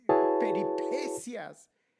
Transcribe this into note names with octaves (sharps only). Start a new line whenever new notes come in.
E4 F#4 G#4 B4 C#5 A5